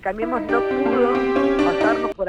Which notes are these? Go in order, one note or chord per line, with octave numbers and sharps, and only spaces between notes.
E4
D#4
D4 G4
C4
A#3
B3
C4
C#4
D4
D#4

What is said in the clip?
Cambiemos no pudo pasarnos por